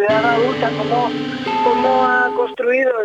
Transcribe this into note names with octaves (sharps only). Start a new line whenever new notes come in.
D3 B3 C4 G#4
G#4 A5